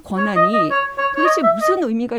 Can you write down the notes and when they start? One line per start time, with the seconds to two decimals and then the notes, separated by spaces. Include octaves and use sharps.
0.18 C#5
0.36 D#5
0.53 D#5
0.71 C#5
0.98 C#5
1.15 C#5
1.25 D#5
1.43 E5
1.61 D#5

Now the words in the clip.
권한이 도대체 무슨 의미가